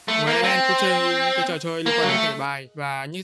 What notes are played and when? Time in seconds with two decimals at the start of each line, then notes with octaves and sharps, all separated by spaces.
0.08 A3
0.27 A#3
0.44 C4
1.86 A#3
2.02 F#3
2.08 A3